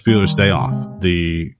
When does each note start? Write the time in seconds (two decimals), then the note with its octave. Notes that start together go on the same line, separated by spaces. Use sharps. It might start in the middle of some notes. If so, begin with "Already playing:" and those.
0.08 G3
0.23 D#3
0.39 C3
0.55 C3
0.71 G#3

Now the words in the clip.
Bueller's Day Off, the